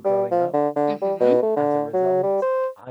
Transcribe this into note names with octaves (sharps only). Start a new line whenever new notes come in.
G3
F3
D3
D3
G3
B2
A3
D3
F#3
G3
C5